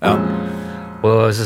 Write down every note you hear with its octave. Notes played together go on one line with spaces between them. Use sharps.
F2 A#2 F#3 G#3 C#4 E6